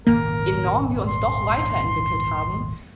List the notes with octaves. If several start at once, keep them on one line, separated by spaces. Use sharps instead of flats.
D#1 G#1 C#3 A#3 A#4
C6